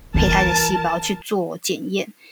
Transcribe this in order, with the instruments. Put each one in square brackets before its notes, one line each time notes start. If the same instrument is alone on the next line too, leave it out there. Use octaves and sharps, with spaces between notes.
[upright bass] E3 F4 [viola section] A#4 A5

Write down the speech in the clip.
胚胎的细胞去做检验。